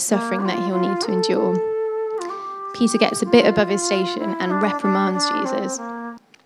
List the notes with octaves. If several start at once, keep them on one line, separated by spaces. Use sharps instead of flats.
A#3
G4
F4
F4
A#4
A4
A4
F4
G4
F4
E4
D4
D4
D4
C4
A#3